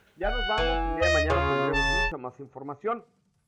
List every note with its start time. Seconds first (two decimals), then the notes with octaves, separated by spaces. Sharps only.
0.23 D1 F#5
0.58 F#1 E3
1.01 D#2 D#5
1.30 C#3 F4
1.73 E1 A5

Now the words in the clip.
ya nos vamos. El día de mañana tendremos mucha más información.